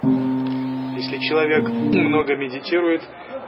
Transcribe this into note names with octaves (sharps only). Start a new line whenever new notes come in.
C3
A#2
D3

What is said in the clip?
Если человек много медитирует,